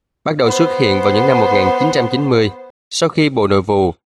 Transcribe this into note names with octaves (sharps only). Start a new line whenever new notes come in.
B3 C5